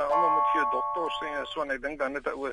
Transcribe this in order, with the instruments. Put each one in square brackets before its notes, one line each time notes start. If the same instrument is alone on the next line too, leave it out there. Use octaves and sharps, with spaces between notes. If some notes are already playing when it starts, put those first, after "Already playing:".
[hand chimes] D5 F5 A5 C6 C#6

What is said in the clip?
almal moet vir jou dokter sê en so en ek dink dan het 'n ou